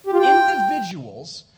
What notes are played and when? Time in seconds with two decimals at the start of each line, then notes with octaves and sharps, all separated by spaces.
0.07 G4
0.13 F4
0.19 G5